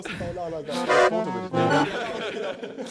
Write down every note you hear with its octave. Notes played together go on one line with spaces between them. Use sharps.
F3 B3
F#4 B4 C5 D5 D#5 F5
A3
F#3
A#2 E3 C4
D3 D#3 C#4 D4 F#6